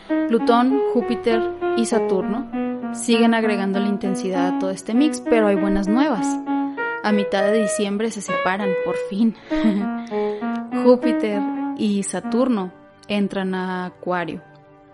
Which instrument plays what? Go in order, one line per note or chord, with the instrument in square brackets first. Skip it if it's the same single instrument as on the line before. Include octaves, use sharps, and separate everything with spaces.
[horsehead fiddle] D#4
C#4
G#4
F#4
F4
F4
G#3
A#3
B3
A#3
A#3
A#3
A#3
B3
C#4
B3
D#4
D#4
D#4
C#4
C#4
A#4
B4
D#5
C#5
B4
D#4
A#3
G#3
A#3
B3
D#4
C#4
A#3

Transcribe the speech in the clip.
Plutón, Júpiter y Saturno siguen agregando la intensidad a todo este mix, pero hay buenas nuevas. A mitad de diciembre se separan, por fin. Júpiter y Saturno entran a Acuario.